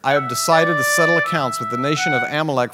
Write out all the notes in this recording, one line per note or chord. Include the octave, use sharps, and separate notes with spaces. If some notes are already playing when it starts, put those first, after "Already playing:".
F#5
E5
D5
E5
F#5